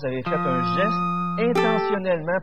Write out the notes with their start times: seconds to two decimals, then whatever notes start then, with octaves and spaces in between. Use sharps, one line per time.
0.26 F3 D#6
1.55 G4 A4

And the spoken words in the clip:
vous avez fait un geste intentionnellement